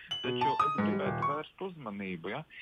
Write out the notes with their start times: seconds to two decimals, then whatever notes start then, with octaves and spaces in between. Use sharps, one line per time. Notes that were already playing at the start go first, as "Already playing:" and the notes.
0.11 F#7
0.24 B2
0.41 A5
0.60 D#6
0.78 G#2
0.92 G3
1.05 D#1
1.22 C#6